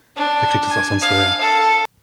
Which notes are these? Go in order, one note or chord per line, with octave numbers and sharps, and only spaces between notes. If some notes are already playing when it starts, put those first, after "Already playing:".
D4
G#5
F5
A4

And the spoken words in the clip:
Der kriegt es auch sonst vorher.